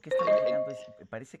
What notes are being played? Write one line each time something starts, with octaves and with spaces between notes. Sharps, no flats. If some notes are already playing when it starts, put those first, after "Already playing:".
C5
C#6
D#5